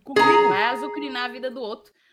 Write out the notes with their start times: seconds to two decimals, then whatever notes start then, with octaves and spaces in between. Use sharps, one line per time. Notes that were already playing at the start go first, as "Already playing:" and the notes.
0.16 G#4 A#5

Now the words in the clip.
Comigo? vai azucrinar a vida do outro.